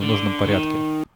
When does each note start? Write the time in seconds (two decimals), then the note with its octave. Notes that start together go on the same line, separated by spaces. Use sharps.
0.02 D3
0.46 D#3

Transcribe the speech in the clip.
в нужном порядке.